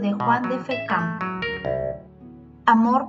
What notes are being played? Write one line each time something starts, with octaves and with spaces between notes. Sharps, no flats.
B2
F#3
E5
A3
F#3
A#4
C2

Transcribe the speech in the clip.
de Juan de Fecam. Amor